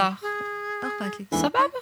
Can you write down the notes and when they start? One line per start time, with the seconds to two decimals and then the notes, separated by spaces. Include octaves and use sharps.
0.22 G#4
1.32 E2 G#2 D3 E3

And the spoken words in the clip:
לך. לא אכפת לי. סבבה,